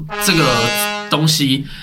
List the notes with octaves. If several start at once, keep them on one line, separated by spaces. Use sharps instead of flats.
G#3